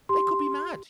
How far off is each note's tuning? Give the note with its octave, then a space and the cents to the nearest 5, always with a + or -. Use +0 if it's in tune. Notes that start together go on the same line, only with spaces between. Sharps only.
G4 +0 C6 +0